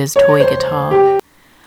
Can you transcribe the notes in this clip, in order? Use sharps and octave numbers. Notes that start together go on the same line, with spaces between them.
C#5
C5
G4